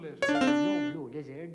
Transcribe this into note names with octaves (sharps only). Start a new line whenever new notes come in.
C#5
D4
F5
C4
D4